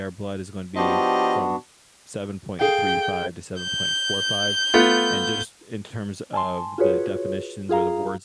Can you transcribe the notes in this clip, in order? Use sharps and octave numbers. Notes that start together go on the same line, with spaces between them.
F3 B3 D4 F#4 G4 D#5
G#4 A4 F5 G5
G6
A3 B3 F4
G#5 A5 C6
F4 F#4 G#4 B4 C#5
F4 G#4 F5 A#5